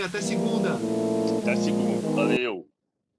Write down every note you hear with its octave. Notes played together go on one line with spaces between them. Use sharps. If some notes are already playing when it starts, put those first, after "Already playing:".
E3 G3 A#3
A#2 F3 A3 C#4 E4
A#2 F3 G#3
D#3 G#3 B3 D#4 G#4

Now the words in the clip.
Até segunda. Até segunda. Valeu.